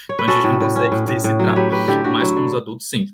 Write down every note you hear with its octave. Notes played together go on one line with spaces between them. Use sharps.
C#5
B4
C#4 F#4 A4
A2
A2
C#4
A2
A2
A2
F#3
C#5
F#3 G4 B4
F#3 G4 B4
D3 E4 G4
D3 F#4
F#3 E4
D3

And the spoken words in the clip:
Então a gente não consegue ter esse trato. Mas com os adultos, sim.